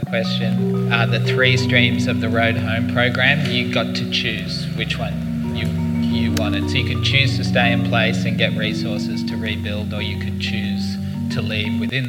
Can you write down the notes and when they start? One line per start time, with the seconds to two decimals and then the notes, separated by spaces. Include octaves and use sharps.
0.07 F#3
0.25 B2
0.41 F#3
0.58 G4
0.74 B2
0.92 B2
1.09 B2
1.25 G4
1.41 G2
1.58 B3
1.76 F#3
1.92 B3
2.09 G2
2.25 B3
2.42 G2
2.59 F#3
2.76 B3
2.92 B3
3.09 F#3
3.27 F#3
3.43 F#4
3.60 B3
3.76 F#3
3.93 F#4
4.10 D2
4.27 E3
4.44 C#3
4.60 E3
4.78 D2
4.95 E3
5.10 A#3
5.28 A#3
5.44 F#2
5.61 E3
5.78 A#3
5.95 A#3
6.12 F#2
6.28 D4
6.45 D4
6.62 F#2
6.79 A#2
6.95 A#2
7.12 C#4
7.29 F#3
7.46 F#3
7.63 C#4
7.79 A#2
7.96 F#3
8.13 E3
8.30 E3
8.46 A#3
8.63 E4
8.80 A#3
8.97 A#3
9.14 A#3
9.30 F#2
9.47 F#2
9.64 G3
9.80 D3
9.98 F#2
10.15 G3
10.32 G3
10.47 G3
10.64 G3
10.81 G2
10.98 D3
11.14 A#3
11.31 G2
11.48 G2
11.65 A#3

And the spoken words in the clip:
question, uh, the three streams of the Road Home program, you got to choose which one you you wanted. So you could choose to stay in place and get resources to rebuild, or you could choose to leave within